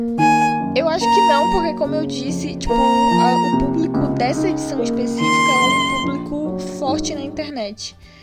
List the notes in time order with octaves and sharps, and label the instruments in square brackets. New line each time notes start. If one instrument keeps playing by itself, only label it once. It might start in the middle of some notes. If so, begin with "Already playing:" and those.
Already playing: [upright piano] A#3
[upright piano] D#3 [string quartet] G#5
[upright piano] F#2
[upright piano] A#3 [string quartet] A#5
[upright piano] F#3
C#3
F2
[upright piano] A#3 [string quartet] A#5
[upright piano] F3
C3
C#2
D#4
A#3
[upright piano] D#3 [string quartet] C6
[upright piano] F#2
A#1
F#3
G#2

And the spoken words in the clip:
Eu acho que não, porque como eu disse, tipo, a- o público dessa edição específica é um público forte na internet.